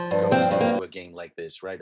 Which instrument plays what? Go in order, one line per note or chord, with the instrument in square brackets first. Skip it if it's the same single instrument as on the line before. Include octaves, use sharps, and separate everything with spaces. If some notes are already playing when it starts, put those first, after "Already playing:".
Already playing: [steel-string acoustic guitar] F3
G2
F3 C4
G2
A#3